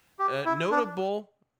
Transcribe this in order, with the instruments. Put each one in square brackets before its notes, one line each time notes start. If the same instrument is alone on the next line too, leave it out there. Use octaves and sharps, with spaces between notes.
[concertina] G4
E4
D4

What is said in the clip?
Uh, notable